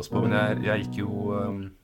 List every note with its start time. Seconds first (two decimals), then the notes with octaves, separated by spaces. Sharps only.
0.11 B2 F#3 A#3 B3 D#4
0.98 A3